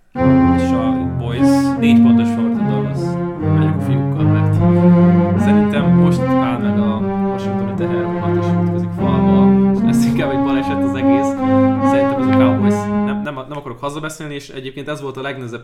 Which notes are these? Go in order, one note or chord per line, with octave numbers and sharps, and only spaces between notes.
F2 C#3 C4
F2 C3
C#4
G#2 A#3
F2 C#3 G#3
F3
G2 D#3
C#3
G#2 D#3
F3
G2
G#3
F2 C3 F3
C4
G2 G#3
G3
G#2
F3
G#2
F2 C3 G3
F2 C#3 A#3
C#4
G2
C#4
G#2 C4
C#4
G#2 C4
G#3